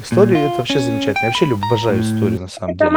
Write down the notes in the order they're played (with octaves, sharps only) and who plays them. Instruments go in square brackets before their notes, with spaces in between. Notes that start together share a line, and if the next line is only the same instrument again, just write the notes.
[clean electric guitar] A#2
F4
C#4
G5
B5
A#5
A2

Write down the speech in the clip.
История это вообще замечательно. Я вообще обожаю истории на самом это деле.